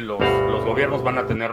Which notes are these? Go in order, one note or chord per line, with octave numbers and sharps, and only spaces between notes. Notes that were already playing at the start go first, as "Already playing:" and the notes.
G1 D2 B2 G3 F#4 F5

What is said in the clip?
los, los, gobiernos van a tener